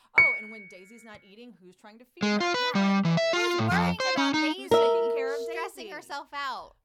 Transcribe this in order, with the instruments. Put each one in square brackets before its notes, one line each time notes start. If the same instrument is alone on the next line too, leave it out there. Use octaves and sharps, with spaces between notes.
[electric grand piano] C#7
[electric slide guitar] G#3
F4
B4
G3
E3
E5
F4
A2
F2
C5
C#4
D#4
[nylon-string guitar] A#4 E5